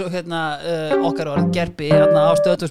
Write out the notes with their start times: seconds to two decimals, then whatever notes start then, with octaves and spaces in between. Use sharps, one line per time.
0.91 C#4 G4
1.36 G2 F3
1.91 D#3 G3 D5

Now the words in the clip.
og hérna uh, okkar orð, Gerpi, hérna á stöðtu